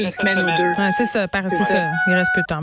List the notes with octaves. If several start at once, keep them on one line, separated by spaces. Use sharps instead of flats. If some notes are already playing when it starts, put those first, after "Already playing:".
F#5
G#5
G#5
G#5
F#5
F#5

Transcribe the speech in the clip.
une semaine ou deux. Ouais, c'est ça, c'est ça. Il reste peu de temps.